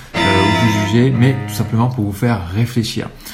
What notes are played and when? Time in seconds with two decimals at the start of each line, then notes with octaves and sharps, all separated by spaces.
0.12 F2 E4 F4 B4 A#5 A6
1.11 G#2